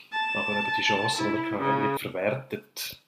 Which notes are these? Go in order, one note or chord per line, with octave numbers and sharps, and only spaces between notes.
A5
E4
C#3